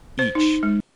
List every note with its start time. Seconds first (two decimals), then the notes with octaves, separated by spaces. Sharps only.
0.19 C5
0.35 D#4
0.63 G#3